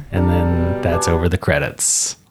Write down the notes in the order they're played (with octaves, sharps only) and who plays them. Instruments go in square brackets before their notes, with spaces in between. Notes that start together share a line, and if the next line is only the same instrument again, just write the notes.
[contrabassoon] D3 [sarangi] G3 [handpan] G4 D5 [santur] A4 A#4
[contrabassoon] B2
[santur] D4 G#5 [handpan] F#4 B4 D5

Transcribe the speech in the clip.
And then that's over the credits.